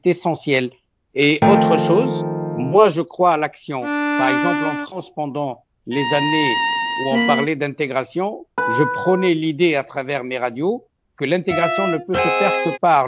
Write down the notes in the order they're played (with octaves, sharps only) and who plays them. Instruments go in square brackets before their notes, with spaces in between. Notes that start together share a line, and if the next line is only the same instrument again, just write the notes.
[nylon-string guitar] D#3 F3 A3 C4 G5
[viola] D4
[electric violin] A#5
A#3 B5
[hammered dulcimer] B4
[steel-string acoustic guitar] F4 [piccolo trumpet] E5
[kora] C4 [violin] G#4 [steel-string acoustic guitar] D#5 F#5 [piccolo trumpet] E6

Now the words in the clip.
essentiel. Et autre chose, moi, je crois à l'action. Par exemple, en France, pendant les années où on parlait d'intégration, je prônais l'idée à travers mes radios que l'intégration ne peut se faire que par